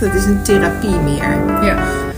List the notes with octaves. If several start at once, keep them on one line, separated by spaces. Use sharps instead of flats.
G1 G4
G1 G4
G1 D4
D4
G1
E4
C#3 F#4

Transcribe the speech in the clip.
Het is een therapie meer. Ja.